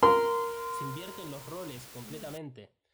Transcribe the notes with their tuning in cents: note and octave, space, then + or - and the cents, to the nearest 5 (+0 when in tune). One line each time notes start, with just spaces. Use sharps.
A#4 +0 C6 -25